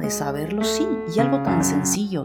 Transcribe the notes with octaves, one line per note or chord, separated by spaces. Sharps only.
G#3
A3
C#3
F#2
F#2